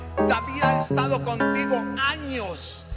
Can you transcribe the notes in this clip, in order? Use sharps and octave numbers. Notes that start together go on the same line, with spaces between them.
G#3 D#4 G4 C#5
C6
D#2 C#5 D#5 G5 A5 C6
F#2 C#3
G#3 C#4 B5 F6 G6 A6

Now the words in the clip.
David ha estado contigo años